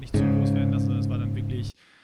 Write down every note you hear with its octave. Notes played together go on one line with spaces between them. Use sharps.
G#2 C#3